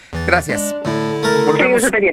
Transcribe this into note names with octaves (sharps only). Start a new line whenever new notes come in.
E2 E3 A6
G#3 D4
A2 D3 E4 A4
A3 A#4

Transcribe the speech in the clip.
Gracias. Volvemos,